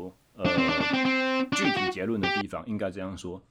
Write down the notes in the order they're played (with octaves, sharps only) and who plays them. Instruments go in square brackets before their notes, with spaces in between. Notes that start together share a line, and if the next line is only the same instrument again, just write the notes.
[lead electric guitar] D4
C4
D4
D4
C4
C4
D4
G4
F#4
G4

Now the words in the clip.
呃具体结论的地方，应该这样说。